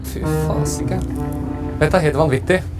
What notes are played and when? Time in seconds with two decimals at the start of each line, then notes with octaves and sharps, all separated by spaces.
0.22 D#3
0.53 D3
0.82 B2
1.14 D3
1.45 D3